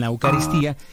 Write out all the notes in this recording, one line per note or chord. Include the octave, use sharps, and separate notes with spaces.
D#2 D#6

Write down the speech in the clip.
la Eucaristía,